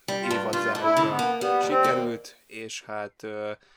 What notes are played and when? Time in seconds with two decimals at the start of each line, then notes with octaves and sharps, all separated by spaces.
0.08 G3
0.23 F4
0.31 G2
0.53 G2 F4
0.75 D3
0.82 E4
0.97 D3
1.11 B3
1.19 A#3
1.41 G3 B3
1.63 D#2
1.70 C4
1.84 A#3